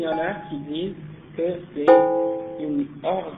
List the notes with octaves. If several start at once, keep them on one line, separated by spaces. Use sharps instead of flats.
D#5 G#5
E4 A4 C5 G5 G#5 B5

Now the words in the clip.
y en a qui disent que c'est or,